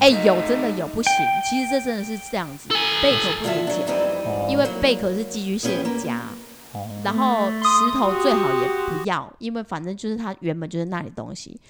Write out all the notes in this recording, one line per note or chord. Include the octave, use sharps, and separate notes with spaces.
A3 D#4
G5
A4 G#5
D3 F4 F#4 A4 E5
F#3 D4
F2 E3 G3 C4 D4 D#4
F#3 A#3
D#2 B3 C#4 F4 G4 B4
A#3
A3
C6 D#6
F#4 G4